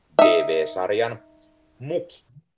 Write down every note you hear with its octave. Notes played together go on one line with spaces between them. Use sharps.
D#4 E5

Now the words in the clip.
DV-sarjan Muki.